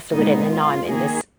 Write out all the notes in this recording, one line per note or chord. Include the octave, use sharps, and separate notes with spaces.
A#2 G#3 B3 D#4
F4
D#3 A#3 G#4